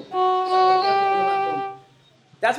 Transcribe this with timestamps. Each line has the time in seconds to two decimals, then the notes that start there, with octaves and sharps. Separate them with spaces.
0.13 F#4
0.50 F#4
0.85 G4